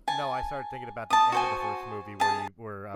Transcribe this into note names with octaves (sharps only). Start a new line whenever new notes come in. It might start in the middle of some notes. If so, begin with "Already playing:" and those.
G#5 A5
A5 D#6
F#4 C5 G#5
G#4 A5